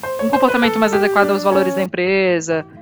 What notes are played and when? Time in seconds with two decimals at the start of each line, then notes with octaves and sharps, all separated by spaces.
0.03 C5
0.19 C#5
0.33 C5
0.48 B4
0.63 A4
0.93 G4
1.22 D4
1.51 C#4